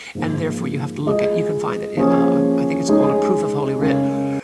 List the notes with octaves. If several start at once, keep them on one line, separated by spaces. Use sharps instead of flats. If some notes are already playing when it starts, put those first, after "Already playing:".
G#2 F3 A#3
G#3 F4 G#4 D#5
F3 A#3 C#4 G#4 C#5
G#3 D#4 G#4 C#5
C#3 G#3 C#4 A#4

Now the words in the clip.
and therefore you have to look at. You can find it. Uh, I think it's called a proof of Holy Writ